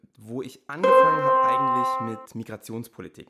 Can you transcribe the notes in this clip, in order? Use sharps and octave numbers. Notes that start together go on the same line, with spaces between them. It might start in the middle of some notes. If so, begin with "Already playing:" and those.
C4 C5